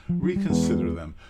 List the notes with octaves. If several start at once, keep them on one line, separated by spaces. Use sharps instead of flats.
F3
F#3
G3
E2 G#3